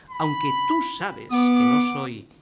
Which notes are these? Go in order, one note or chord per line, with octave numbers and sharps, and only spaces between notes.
B5
B3 D6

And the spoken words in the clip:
aunque tú sabes que no soy